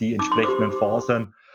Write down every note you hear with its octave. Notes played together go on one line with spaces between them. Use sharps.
D#4 D6
C6
G4 C5 D6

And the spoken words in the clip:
die entsprechenden Fasern.